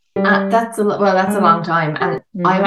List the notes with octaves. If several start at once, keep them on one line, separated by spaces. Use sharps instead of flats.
G3
G#3
G4